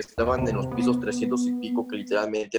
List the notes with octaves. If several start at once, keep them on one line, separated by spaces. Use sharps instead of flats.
D#2
C3
B3